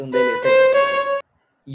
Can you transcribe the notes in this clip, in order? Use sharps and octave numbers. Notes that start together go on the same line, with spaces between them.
B4
C5
C#5